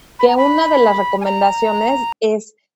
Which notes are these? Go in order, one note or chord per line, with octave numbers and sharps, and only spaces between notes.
B5
A#5
B5
G#5
A#5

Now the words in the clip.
que una de las recomendaciones es